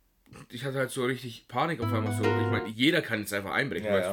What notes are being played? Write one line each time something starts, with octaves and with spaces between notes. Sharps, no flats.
G#2 B3 E4
F#5
F4 F#4 A#4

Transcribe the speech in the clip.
ich hatte halt so richtig Panik auf einmal so. Ich meine, jeder kann jetzt einfach einbrechen, ja, weißt ja.